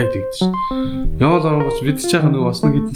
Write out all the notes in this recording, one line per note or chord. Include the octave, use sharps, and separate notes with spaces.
C5
F#3
C6
C4
D#2
A#4
A#4
C4
F4
D#3
F3
A3